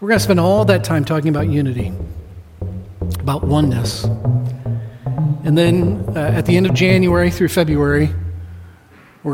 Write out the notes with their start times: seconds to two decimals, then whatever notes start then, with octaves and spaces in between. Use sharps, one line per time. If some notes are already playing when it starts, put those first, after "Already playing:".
0.16 G#2
0.58 A2
1.39 G2
1.79 F#2
2.00 E2
2.62 F#2
3.02 F2
3.43 F2
3.63 F#2
3.84 G#2
4.04 A2
4.25 B2
4.66 A#2
5.06 C3
5.18 D#3
5.26 D3
5.47 D3
5.66 A#2
5.82 G2
5.87 F#2
6.08 G#2
6.28 A2
6.49 A#2
6.69 B2
6.89 A#2
7.09 F2
7.71 E2
7.91 F2